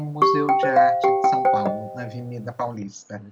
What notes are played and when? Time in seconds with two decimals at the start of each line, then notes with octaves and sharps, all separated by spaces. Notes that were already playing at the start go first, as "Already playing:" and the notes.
0.22 G4 C#6
0.49 G5
0.63 C5
0.76 F5
1.04 G4 G5
1.24 G5
1.45 C5 G5
1.66 D#5